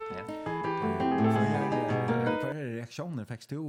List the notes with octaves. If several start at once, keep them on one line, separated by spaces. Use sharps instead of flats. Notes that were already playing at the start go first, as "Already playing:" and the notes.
Already playing: A4
B3
D#4
E3 G#4
E3 G4
A3 F#4
C4 G4
G#4
A2
A4
G#3 G#4
B3
G4
D#4 G#4
B2 G#4
A#3 A#4
D#4 B4